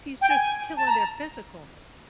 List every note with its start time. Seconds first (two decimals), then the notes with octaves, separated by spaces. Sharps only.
0.21 G5
0.28 G#5
0.76 A5
0.87 A#5